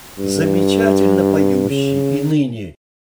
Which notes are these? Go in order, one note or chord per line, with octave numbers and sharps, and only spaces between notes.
G2
C#3